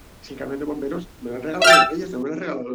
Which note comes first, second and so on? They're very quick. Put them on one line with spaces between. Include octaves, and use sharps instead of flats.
E5 F6 G5 A6 E6